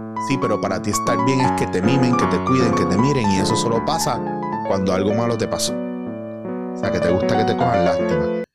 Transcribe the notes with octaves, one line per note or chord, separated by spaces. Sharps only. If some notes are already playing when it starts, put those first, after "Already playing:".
Already playing: A2
B5
F#3 C#4
C#6
A2
C#6
F#3 C#4 C#6
B5
A5
F#2 G#5
C#3 F3 B3
D6
F#2 C#6
D6
C#3 F3 B3
C#6
D2 B5
A5
D3 F3 G#3
B5
D2 B5
G#5
A5
D3 F3 G#3
G#5
B5
A2 A5
C#5
B4
F#3 B3 C#5
D5
A2
F#3 B3
A2
F#3 B3
A2 D5
D5
C#5
F#3 B3
F#5
F2 F5
D5
C#5
F3 A3
B4